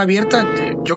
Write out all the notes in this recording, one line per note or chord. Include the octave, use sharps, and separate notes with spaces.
F2 C#3 E3 A#3 A4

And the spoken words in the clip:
abierta. Yo